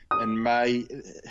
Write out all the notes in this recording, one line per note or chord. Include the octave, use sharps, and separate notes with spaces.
D#6